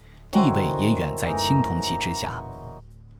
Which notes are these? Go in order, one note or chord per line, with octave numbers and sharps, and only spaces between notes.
D3 D#3 C#4 E4 F#4 C5
F#1 E3 A3 D#4 A#4 A#5
E2 A#2 C#6